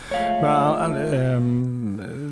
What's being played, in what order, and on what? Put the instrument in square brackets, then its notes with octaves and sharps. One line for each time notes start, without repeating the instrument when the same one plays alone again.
[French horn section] F3 G#3 A3 [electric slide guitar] C#5 F5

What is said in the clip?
Men han, ehm,